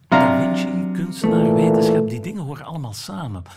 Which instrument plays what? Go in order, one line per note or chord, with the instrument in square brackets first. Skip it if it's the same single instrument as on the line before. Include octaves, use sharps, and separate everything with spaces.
[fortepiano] C3 F5 A#5 [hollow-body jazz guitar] F#3 D4 D5
[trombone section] A#2 E3 A4 [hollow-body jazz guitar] A3